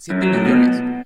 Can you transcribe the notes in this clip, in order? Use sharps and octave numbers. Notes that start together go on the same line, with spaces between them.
F#2
F#3
A2
B2